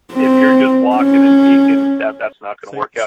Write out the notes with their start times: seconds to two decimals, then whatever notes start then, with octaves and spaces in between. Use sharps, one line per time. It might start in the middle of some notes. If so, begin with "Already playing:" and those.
0.13 C4
0.96 C#4